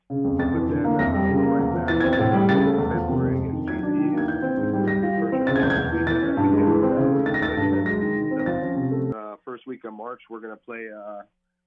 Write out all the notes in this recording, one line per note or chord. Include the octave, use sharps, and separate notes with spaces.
C#3
F2
F2 A6
E3
D3
A#3
F2 A#6
G3
C#3
A#3
E2
F3
E3 A6
C4 G#6
A6
A2
G3
C#3 A6
A3
E2
F3
C3
F2
F2
D#3
F#3 G#6
D4
D#3
A#3 G#6
E3 G6
C4
G#2
G3
G3 A#6
F4
E3
C4
C#3 A6
G#6
E2 G6
G#6
E2
E3
E3 A6
C#4
G2
G#3
E3
C4
C#3
A3
D#3 A6
A#6
A3 A6
G2
F#3
G#3 A#6
D#3
D#3
C4
A#6
F3 A6
C#4
C3
A3